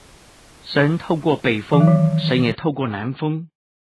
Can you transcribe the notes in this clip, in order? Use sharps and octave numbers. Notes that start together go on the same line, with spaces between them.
E3
F#3
D#3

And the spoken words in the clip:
神透过北风，神也透过南风，